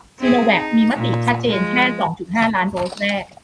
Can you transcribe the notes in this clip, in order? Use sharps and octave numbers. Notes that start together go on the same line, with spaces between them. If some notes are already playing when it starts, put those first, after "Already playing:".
C4 E4 G#4
D#4
A#2
F3 G#3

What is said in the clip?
ซีโนแวคมีมติชัดเจนแค่ 2.5 ล้านโดสแรก